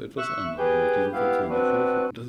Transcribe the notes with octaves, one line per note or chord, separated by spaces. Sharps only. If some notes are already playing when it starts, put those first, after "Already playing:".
E5 C#6 E6 F#6
G4 G#4 B4 G6
B3 E4 G4 F5
C4 D4 F#4 B4